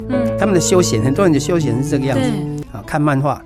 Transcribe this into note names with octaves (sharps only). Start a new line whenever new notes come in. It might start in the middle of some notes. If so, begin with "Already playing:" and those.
Already playing: A3
A2 C#5
A3
A#4
A2
D3
D3
D3
D3
D3